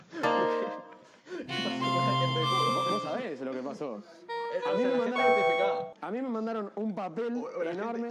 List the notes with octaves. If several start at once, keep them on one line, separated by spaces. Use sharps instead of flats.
A#3 D#4 C5 D5 A5
C3 A3 F4 F#4
F5 C6
C5 D6
A#4
B4
B4 E5 G5 C#6